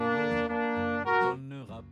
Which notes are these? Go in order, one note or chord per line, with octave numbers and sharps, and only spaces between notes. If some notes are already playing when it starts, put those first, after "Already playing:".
Already playing: A#3 D4
A#3 D4
F#4 A#4